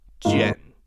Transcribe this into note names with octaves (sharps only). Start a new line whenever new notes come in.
G#2 D#3 A#3 F4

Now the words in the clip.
卷，